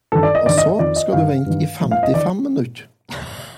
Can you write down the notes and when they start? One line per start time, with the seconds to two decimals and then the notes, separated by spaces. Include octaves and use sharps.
0.12 G2 D#3 A4
0.23 D5
0.35 D#5
0.45 G2 D#3 D5
0.58 D#5
0.69 D#5
0.79 F2 D#3 D5
0.96 D#5
1.13 G2 D#3 F5
1.46 G2 D#3
1.80 A#2 F3
1.91 F5
2.03 D#5
2.14 D#3 D5